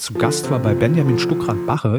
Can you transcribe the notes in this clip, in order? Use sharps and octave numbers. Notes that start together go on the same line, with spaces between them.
F3
D3
C3
A#2
D3
F3